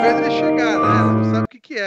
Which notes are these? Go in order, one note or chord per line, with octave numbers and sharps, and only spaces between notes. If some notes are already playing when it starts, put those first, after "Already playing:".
Already playing: G3 A#3 D#4 F5 G5
D#4
D6
A2 D#6